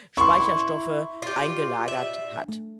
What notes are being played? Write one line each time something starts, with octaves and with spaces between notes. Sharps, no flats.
E4 C6 C#6
F4 G4
E5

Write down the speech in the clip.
Speicherstoffe eingelagert hat.